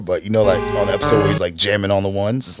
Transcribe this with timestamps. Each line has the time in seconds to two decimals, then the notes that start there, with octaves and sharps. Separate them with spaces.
0.43 G#1 A2 G#3 A#3 G4
1.02 G1 G#2 D3 D#3 G#4 C#5